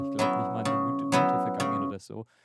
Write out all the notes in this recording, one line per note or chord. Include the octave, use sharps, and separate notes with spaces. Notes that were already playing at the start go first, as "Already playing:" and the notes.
Already playing: C#3
F#3 B3 E4
C#3
F#3 B3 E4
C#3